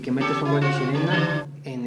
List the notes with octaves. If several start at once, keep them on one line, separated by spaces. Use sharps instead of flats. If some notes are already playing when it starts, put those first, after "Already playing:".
C#4 G4 A4
E4
C4 F4 F#4
G2 C#4
D3 E3 D4